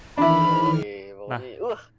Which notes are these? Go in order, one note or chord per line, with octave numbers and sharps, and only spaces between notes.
D#3 E3 D4 E4 B5 F6